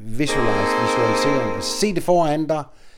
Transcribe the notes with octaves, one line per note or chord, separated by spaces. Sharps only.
A#3 C4 D#4 G#4 A4 C5